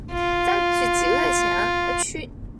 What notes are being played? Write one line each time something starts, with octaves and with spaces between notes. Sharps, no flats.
F4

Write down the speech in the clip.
在几几个月前，呃，去